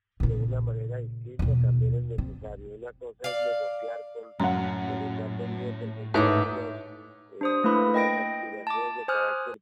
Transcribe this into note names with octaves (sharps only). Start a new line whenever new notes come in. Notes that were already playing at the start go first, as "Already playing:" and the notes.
A#2 C#3
D#2 B2
C4
D5 F5
F#2 A2 F#5 A#5
G#2 A3 E4 B4 C#5 D6
D4 C5 D#6
A3 A#3 E4 B4 B5
D#5 G5 A#6 D7
A5 D6
C5 G#5 D#6 F6 F#6